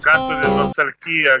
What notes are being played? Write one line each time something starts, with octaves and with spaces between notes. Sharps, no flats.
C4
C#2 C#3 G3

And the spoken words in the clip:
canto de nostalgia,